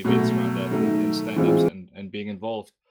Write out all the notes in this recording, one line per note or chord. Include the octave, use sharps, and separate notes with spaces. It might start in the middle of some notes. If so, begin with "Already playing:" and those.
B2 F#3 A3
D#3 F#3 A3
E3 G#3 C4 F4